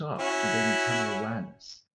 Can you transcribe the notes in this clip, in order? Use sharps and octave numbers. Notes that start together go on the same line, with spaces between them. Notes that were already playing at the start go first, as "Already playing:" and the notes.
C#4 E4 F#4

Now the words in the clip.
off through being in tunnel awareness,